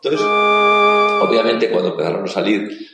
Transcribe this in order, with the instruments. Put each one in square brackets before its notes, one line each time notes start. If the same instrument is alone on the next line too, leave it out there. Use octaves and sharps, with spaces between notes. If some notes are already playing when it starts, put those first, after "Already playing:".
[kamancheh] G#3 D6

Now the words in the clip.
Entonces, obviamente cuando empezaron a salir